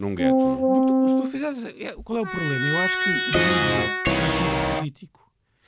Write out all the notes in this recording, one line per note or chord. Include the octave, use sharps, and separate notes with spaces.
C4
C4
F#4
F2 G#2 F3 G#3 D#5
C2 D#3 E3 C#5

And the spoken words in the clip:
Num, num gueto. Não é? Porque tu, se tu fizeres. É, qual é o problema? Eu acho que os mídia e o centro político